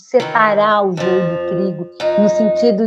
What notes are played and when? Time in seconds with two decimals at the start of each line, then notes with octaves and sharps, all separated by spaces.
0.20 D#3 E3
0.97 F2 F3
2.00 F2 D#4